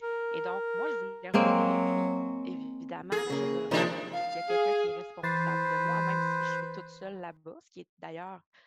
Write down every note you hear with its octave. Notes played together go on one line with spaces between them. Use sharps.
A#4
F#3 G#3 A#3 C4
G#4
C#3 A#3
C3 D#3 F3 G#3 A#3 D4
F5
G#4
E3 B4 C5 A6 C7